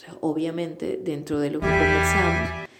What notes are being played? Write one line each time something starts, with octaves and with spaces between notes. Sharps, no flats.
E2 G3 G4 E5 G#5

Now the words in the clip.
Obviamente, dentro de lo que conversamos,